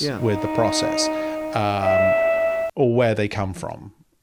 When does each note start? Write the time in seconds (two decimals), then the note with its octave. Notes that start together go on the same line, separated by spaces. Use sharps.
0.23 D#4
1.83 E5